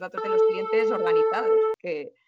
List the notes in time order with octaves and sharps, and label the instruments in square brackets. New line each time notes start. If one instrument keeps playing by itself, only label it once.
[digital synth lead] A4